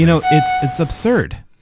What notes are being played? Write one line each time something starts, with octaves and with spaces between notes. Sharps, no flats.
F#5